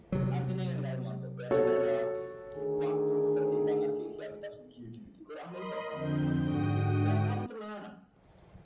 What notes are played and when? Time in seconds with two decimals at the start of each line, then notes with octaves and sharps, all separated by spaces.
0.12 C3 F#3
1.51 F#4 A4 C#5
2.54 D2 D#3 A3 G#4
5.47 A#4 D#5 B5 C6 D#6
5.91 F2 D3 C4 G6
6.41 G#2 D3 F#4 G5 D#6